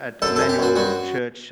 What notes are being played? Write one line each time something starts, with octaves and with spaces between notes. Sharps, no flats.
F#2 A4
A4
F#2
G4
F#2 F#4
G2 F#4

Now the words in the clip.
at Emmanuel Church,